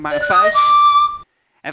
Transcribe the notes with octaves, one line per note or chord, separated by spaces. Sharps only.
D5
F#6
D#6
D#5
D6